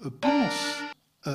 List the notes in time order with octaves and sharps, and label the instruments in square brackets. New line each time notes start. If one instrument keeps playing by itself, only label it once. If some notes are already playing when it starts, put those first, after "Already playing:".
[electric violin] D4 A#4 [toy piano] D5 A5 A#5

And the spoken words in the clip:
pense